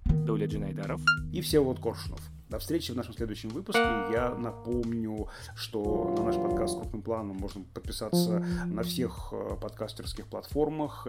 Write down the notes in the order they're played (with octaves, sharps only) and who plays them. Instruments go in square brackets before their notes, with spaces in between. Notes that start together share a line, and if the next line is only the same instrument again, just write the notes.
[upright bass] D#3 B3
[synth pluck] F6
[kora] A#3 F#5
[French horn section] G2 A#2 E3 F#3 F4
[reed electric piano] F3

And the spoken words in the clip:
Дауля Джинайдаров и Всеволод Коршунов. До встречи в нашем следующем выпуске. Я напомню, что на наш подкаст крупным планом можно подписаться на всех э, подкастерских платформах.